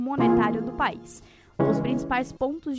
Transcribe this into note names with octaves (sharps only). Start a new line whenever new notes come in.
C3 E3 A#3 F4 G#4
C#3 E3 G#3 C#4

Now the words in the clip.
monetário do país. Os principais pontos